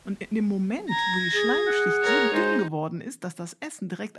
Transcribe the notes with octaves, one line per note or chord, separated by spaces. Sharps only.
A#5 G#6 A#6
G#4
F#5
A#4 C#5
G#3 D#4 C5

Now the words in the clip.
Und in dem Moment, wo die Schleimschicht so dünn geworden ist, dass das Essen direkt